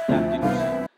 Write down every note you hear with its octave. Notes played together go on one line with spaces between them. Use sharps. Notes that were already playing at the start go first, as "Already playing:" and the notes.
Already playing: E5
D2 C3 F3 A3 E4
C2 C3 E3 B3 F5
E5